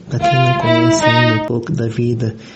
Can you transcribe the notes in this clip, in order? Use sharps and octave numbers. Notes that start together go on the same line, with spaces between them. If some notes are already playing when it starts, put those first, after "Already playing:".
F4
E4
D#4